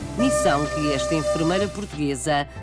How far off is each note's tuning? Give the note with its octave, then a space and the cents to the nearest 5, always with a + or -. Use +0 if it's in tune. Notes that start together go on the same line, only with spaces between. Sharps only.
D5 +35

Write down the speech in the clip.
missão que esta enfermeira portuguesa